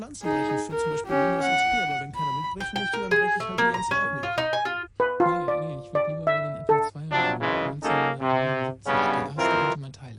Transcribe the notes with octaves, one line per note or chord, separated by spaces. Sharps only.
D#4 G#4
A#4
C#4 G4
F#5
B5
G5
G5
A#4
G#4
A3
A#3
A#5
C#4
F4
D#4
G#5
F4
B4
F4
D5
D5
E5
A4
C3 F3 F#3 D4
G#1 F#2 C#3 E3 G#3
F#3 A#3 C#4 D#4 G#4 A4
C3
B1 G2 C#3 G3 B3 C#4
C2 F2 E3 C4 F4 A#4